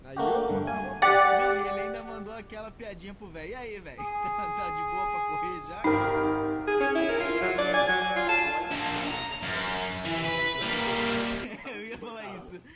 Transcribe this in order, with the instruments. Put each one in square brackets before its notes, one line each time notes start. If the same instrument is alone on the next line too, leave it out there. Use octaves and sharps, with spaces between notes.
[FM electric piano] A3 A#3 F#4 G4
G2 D3
G#5
[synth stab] G4 D5 F#5
[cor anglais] G#4
[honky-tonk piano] G#1 G4 A#4 [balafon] D#4
[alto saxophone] G#4
C#4
E4
A#4
F4
F#3
D5
G#5
F#3
G#5
F4
A5
[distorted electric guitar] A#3 D4
A#5
F#2
E3
B4
G3 A#3